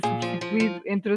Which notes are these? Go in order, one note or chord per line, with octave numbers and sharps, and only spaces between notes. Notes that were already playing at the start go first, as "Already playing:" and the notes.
A#2 G#4
F3
F3
F3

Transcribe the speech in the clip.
substituído. Entrou